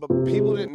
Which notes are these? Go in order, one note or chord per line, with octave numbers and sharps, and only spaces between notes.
C3
G#3